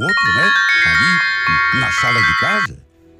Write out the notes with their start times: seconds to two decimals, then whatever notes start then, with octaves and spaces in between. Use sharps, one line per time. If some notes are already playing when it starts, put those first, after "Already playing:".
Already playing: F6
0.09 A#6
0.17 C#6
0.26 A6
0.39 A6
0.43 C#6 G#6
0.56 G6
0.69 F6 C#7
0.82 C7
0.95 F6 A#6
1.21 C#6
1.47 C#6
1.72 F6
1.98 E6 B6
2.08 C7
2.18 G6 B6
2.29 C7
2.39 B6
2.49 C#6 C7